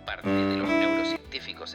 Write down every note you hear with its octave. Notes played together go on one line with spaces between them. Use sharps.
G2
E4